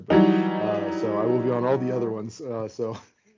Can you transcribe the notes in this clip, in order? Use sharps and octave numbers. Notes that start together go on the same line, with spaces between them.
E3 F#3 G3 D#4